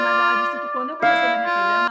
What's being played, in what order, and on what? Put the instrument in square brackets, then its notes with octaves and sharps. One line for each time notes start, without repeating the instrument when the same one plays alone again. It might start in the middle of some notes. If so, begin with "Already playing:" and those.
Already playing: [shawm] F4 [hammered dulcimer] D5
[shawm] E4 [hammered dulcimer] F5
[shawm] F4